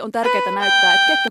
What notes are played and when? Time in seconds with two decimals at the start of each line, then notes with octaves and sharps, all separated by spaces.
0.23 B4
0.61 G5